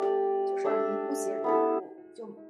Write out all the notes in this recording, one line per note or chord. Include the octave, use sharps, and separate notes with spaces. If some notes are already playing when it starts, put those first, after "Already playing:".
Already playing: A3 G4 D5
A3 D4 A4 E5
B3 E4 A4